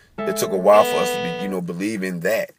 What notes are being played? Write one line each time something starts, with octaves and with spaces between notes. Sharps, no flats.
G#3 A4 E5
B3